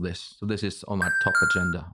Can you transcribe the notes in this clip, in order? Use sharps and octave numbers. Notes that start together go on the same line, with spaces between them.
G6
F6